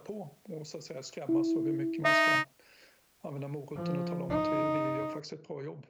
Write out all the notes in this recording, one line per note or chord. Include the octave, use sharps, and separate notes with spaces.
E4
D#4 E5
F3
D#4